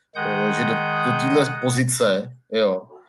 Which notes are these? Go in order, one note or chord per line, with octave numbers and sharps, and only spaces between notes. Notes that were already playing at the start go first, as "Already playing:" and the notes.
D#3 G#3 F#5 D#6 G6